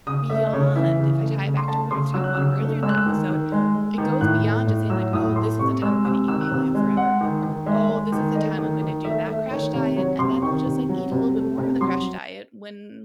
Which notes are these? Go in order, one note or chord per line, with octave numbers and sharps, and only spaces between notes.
C#3 D#6
A3 E5
D#5
C#3 C#5
E3 E5
C#3
A3
C#3
C6
A3 A5
C#3 C6
F#3 E6
F#6
C#3 E6
A3
G#3 E6
F#6
E6
D#3
D#3
G#3
G#3
D#3
A2 F#6
A3
A2
F#3 E6
A2 D#6
A3 C6
C3 C#6
G#3 E6
C3 E6
D#3 E6
F#6
C3 E6
G#3
G#3 F#5
D#3
D#3
G#3 E5
G#3
D#3
A3 D#5
D#3
D#3
A3 E5
A3 E5
D#3 C#5
C3 C#5
F#3 C#5
C3 C6
D#3 C#6
C3
F#3
C3
A3
C3
F#3 C6